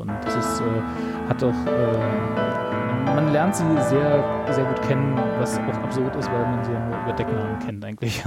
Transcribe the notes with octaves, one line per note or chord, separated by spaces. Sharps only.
G1
A3 E4 A4
E2
B2
E2
A3
E2
B2
E2
G3 A4 D5
B1
A2
B1
G3 B4 E5
B1
A2
B1
E3 D5 G5
A1
G2
A1
E3 D5 G5
A1
G2 A4 D5
A1
A3 B4 E5
B1
A2
B1
A3 D5 G5
B1
A2
B1
G3
G1
G2
G1
G3
G1
G2
G1
A3
E2